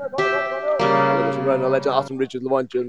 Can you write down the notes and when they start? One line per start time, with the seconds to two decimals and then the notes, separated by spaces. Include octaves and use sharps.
0.18 G4 E5
0.79 C#3 G3 A#3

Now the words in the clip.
Han lukkar som grønne. Han lette Atom Richard Levanchen.